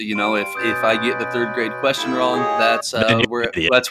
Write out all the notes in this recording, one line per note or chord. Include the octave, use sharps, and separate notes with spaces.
G3 F5 C6 D7
B2 C#4 B4 D#6 G6 A6
A3 E4 F4 G4 E5
G#4 C#5 D#5 D#6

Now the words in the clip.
You know, if if I get the third grade question wrong, that's uh, where that's